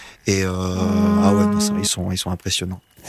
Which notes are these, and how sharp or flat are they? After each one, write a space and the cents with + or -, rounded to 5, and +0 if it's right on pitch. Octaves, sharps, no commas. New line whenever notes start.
G#3 +0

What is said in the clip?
et euh, ah ouais non ça, ils sont ils sont impressionnants.